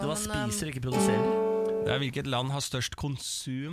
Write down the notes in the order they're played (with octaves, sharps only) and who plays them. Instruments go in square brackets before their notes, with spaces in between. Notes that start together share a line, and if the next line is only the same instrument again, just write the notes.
[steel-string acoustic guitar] G3 A3 C#4 A4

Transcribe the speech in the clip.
det var men, um, spiser, ikke produserer. Det er hvilket land har størst konsum.